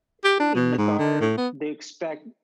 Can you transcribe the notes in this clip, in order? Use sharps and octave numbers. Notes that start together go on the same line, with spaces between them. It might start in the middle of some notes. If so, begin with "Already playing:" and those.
G4
D4
B2
G#2
D3
A2
B3